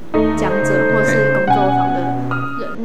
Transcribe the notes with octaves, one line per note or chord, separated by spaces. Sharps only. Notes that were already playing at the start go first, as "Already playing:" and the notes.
D#2 A3 D#4
C5
C#3
C#3
B2 C#4 F#5 G#5
D#6 F6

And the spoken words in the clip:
讲者或是工作坊的人。